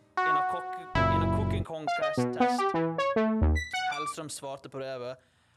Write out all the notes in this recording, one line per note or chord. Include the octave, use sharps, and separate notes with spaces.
F#4
F#1 F#2 A#2 E4
F5
D#5
B2
B3
G4
E3
C#5
A3
D#2
B6
F#5
D6